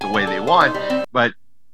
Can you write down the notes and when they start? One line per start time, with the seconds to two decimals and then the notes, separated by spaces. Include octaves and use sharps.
0.01 G#5
0.14 D3
0.27 A4
0.47 C5
0.61 D#4
0.74 G3
0.90 C4